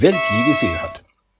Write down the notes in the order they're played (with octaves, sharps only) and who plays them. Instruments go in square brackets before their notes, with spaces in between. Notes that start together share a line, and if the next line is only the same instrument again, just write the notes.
[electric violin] E5 C#6